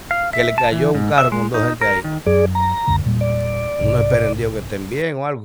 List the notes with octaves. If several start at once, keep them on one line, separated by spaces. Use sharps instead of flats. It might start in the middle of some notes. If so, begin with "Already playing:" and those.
F5
E5
A5
E3
G#2
E5
G#3
D#4
A#4
D#3
F#2 G#4 D5
A#5
C#2 F#2 D3
E1 A#2 G3
D5
B1 G#2 C3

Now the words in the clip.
que le cayó un carro con dos gente ahí uno espera en Dios que estén bien o algo.